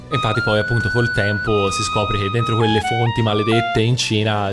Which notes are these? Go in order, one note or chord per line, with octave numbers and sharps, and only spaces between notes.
D#6
F6
F#6
D#6
D#6
G#5
F#5
A#5
D6
F5